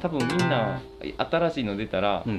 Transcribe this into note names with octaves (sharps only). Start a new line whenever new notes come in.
E3
F2
C3